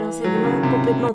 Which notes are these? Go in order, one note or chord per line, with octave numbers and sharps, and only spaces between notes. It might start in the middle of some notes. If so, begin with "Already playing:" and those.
Already playing: E3
F#3
D#3
C#3
C3